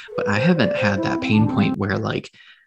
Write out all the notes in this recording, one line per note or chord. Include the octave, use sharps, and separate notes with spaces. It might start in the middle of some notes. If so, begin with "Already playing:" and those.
A4
B4
C5
D5
C5
E4
C4
D4
C4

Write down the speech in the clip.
but i haven't had that pain point where like